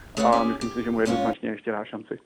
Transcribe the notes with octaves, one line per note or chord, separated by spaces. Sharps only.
A3 G#4 B4 C#5 F5 F#5
C#4 G4 G#4
G4
G2 G#3 C#4 E4 F4 C#5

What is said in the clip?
a myslím si, že mu jednoznačně ještě dá šanci.